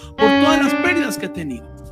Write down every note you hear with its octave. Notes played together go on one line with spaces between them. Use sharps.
C#4
D4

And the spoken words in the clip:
por todas las pérdidas que ha tenido.